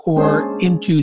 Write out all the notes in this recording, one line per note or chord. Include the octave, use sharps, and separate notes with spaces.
G#3 A#3 C#4 D4 G#4 C5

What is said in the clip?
or into